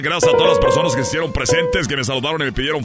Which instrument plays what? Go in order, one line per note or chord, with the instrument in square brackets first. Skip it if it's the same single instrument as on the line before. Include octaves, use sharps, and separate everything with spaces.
[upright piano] B4
A#4
C#5
C5
B4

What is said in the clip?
Gracias a todas las personas que se hicieron presentes, que me saludaron y me pidieron